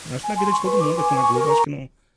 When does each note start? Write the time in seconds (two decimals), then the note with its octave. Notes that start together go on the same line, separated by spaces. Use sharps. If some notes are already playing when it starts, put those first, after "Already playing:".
0.24 G#5
0.38 C6
0.51 C#6
0.66 B4
0.80 D6
0.97 G#5
1.17 C#6
1.34 A#4
1.49 A#5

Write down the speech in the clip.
acho que na vida de todo mundo aqui na Globo, acho que não